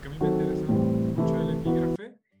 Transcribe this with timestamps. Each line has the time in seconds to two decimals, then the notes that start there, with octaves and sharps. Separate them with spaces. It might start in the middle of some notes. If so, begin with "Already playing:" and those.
0.21 D#3 F#3 C4 F#4 A4
0.69 A2 E3 G3 C4
1.17 C3 E3 A3 E4
1.65 E3 B3 F#4 B4